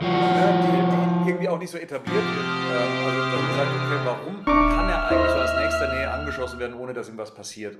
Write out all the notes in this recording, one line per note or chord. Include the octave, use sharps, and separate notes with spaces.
F3 F#4
C3 F3 G4 C5 F#5 D6 D#6 F6
D3 E3
D#1 D4 E5 A#5 C#6 D6 F6
D#2 E4 C5 D#5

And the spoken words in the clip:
ne, die, die irgendwie auch nicht so etabliert wird. Ähm, also, dass man sagt, okay, warum kann er eigentlich so aus nächster Nähe angeschossen werden, ohne dass ihm was passiert?